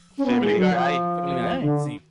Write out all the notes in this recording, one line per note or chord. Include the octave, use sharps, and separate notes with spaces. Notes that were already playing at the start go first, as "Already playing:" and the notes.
C#4
B3
G#3
F#3
F3
D3